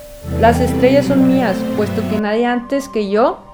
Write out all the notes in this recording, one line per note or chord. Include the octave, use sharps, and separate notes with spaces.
E2 C3 E3 G3 B3 A4
C3 G3 C4 B4
B2 F#3 C4
B2 A3 C4 C5
G2 F#3 B3 E5